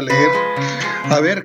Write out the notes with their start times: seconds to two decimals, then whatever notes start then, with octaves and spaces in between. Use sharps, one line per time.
0.09 C#3 B4
0.33 F3 G#3
0.56 C#3
0.80 F3 G#3
1.04 C#3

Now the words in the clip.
leer, a ver